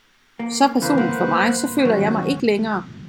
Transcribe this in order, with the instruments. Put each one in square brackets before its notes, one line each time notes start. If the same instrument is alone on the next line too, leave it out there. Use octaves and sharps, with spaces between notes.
[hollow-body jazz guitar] A#3
[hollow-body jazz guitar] C#3 E3 [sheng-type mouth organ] A#3 B4 C5
[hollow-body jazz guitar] A#3 [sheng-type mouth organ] B4 C5 F#5
[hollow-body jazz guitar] G#2 D#3 F#3 [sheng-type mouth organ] C#4 F#4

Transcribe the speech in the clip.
så personligt for mig, så føler jeg mig ikke længere